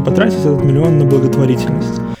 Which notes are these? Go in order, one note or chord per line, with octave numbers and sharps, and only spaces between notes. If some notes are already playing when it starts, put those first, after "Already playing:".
Already playing: F#2
F#3
F#2
A#2
A#2
G#3
A#3
B1
A#3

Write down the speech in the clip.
потратить этот миллион на благотворительность.